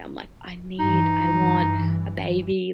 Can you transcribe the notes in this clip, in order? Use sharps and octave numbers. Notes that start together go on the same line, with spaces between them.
G2 E3 D#4